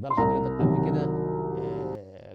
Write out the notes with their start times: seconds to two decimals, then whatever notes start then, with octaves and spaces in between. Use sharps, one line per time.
0.10 C6
0.17 C2 A#5
0.59 C3 D#3 F#3